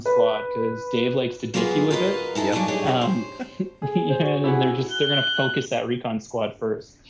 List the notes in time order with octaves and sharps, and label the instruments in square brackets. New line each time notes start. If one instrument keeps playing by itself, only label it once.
[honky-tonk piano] B4
[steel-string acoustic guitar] F#3 A#3 B3 F4 F#4 G#4
F4 F#4 A#4 B4 D5 D#5
D#4 E4 G#4 A4
G2 F#3 E4 D5 G#5 A5
D4 D#4 G4 G#4 C#5
C5
[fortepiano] G#4
[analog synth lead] C5
F#4
[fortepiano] E4 G#4 F#5
[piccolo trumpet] F#6 [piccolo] G7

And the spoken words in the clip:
squad because Dave likes to dick you with it. Yep. Um, and then they're just they're gonna focus that recon squad first.